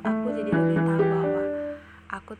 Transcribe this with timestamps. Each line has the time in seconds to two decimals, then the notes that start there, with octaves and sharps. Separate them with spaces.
0.05 A3
0.28 D4
0.52 E3
0.76 E3
0.99 G4
1.23 D4